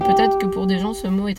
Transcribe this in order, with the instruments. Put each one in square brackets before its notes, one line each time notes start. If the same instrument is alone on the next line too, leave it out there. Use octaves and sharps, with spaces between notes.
[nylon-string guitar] G4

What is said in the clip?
peut-être que pour des gens ce mot est